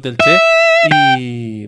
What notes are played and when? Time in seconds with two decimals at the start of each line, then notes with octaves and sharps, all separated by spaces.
0.20 E5
0.92 G5